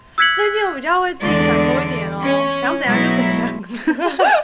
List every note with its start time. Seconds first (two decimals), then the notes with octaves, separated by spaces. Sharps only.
0.18 E6 F#6 G#6 B6 C#7 F#7
1.22 E2 D3 G#3 D5
2.22 C#4
2.86 B2 F#3 G#3 D#4 E4